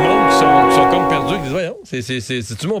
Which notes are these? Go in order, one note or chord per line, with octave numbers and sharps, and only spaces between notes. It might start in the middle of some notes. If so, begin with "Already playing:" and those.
Already playing: E3 A#3 C#4 F#4